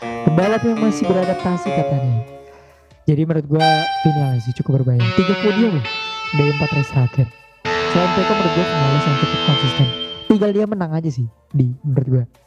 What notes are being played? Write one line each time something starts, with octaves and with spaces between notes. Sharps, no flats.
A#2
G#4
D3
F3
F#4
F4
C#3
G5
F#3
A4
E2 A4 A5
G7